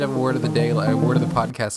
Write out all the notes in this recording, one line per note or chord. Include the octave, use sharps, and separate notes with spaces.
G#3
D#3
D#3
D#3
D#3
D#3
C4
D#3
F3